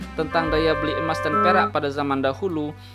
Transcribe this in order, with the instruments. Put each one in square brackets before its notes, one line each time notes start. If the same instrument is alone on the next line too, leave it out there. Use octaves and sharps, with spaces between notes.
[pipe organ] C5 D5
[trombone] G#3 [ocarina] E6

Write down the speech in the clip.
tentang daya beli emas dan perak pada zaman dahulu,